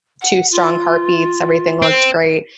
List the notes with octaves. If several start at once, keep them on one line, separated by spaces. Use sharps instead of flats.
F#5
F4
C4